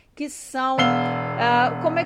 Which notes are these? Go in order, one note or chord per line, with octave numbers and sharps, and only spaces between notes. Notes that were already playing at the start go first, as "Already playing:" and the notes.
E1 B3 F5 E6 C7 G7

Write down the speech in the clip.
que são, uh, como é